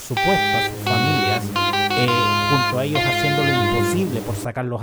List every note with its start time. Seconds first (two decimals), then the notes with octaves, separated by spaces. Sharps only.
0.16 G#2 G4
0.86 G2 F#4
1.56 G#2 F4
1.73 G4
1.90 F#4
2.08 F4
2.95 G#2 F4
3.29 G2
3.64 G#2
3.99 G#2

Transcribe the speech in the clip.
supuesto a sus familias eh, junto a ellos haciendo lo imposible por sacarlos